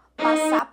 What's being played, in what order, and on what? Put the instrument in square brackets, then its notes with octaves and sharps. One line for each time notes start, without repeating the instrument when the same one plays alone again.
[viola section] D#4